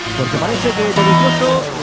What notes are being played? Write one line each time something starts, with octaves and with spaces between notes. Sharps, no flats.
A1
F#3
E2 E3 D#4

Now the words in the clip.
Porque parece que Dovicioso